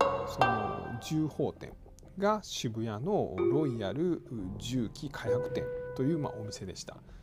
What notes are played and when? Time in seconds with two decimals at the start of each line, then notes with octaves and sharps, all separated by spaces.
0.01 C#5
0.41 G4
3.38 F4 G4
5.27 B4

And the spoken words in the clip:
その銃砲店が渋谷のロイヤル銃器開発店というまあお店でした。